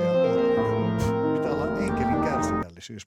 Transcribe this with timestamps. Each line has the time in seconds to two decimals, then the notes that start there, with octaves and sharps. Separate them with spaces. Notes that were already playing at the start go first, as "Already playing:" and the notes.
Already playing: F3 C5
0.14 C4
0.24 A#4
0.35 A#1
0.57 A2
0.78 F3
1.02 C4
1.23 D#3
1.45 F1
1.67 F1
1.88 D#2 G4
2.11 D#3 D4
2.22 D#4
2.33 F1